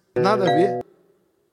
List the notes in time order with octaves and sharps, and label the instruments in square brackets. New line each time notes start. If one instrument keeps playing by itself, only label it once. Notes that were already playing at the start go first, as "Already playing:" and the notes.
[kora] B2
[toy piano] D5 F5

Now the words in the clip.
nada a ver,